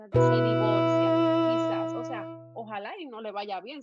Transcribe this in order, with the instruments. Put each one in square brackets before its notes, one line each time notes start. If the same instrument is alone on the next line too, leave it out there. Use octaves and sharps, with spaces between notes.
[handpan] B2 B4 [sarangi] E4